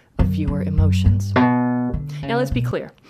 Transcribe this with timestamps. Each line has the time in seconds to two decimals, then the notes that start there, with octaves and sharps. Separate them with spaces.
0.19 F#2
0.47 F#2
0.78 F#2
1.06 G2
1.36 B2
1.94 D3
2.23 C#3
2.51 B2